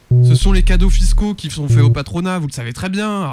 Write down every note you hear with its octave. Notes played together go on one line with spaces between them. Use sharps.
B2
D1
A#2